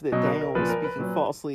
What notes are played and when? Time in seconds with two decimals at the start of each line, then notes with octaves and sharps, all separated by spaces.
0.12 B2 F#3 D#5
0.26 A#4
0.41 A#4
0.55 A#2 F3 B4
0.69 A#4
0.84 B4
0.99 A#2 F#3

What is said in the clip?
that Daniel was speaking falsely